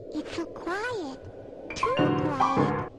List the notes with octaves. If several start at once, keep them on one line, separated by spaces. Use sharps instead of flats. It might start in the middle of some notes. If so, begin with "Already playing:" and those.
D7
C6
F1 A2 D3 F#4 C5 F7
G5 G#5 B5 C#6 D6
A1 D2 G#3 D4 A#4 C6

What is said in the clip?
it's so quiet. Too quiet.